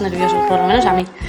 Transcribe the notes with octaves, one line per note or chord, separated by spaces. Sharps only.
G#4 A5
G#5
F#5
F#4